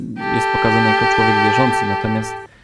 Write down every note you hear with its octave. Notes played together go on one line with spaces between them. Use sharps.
G4 A4